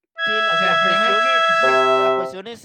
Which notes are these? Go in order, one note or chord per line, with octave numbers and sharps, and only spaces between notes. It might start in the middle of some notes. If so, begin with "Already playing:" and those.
E5 G#6
C3